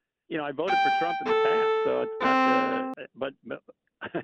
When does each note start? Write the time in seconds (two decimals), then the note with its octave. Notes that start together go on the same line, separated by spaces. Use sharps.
0.68 G5
1.26 A4
2.20 C4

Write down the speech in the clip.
you know, I voted for Trump in the past, so it's not. Uh, but, but